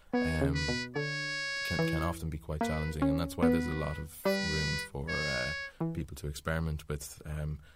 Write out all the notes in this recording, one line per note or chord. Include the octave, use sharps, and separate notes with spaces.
B3 C#5
C#3
B4
B2
D3 C#5
E3
A#3 B4
C#4
B3 B4
G3 B4
C#5
E3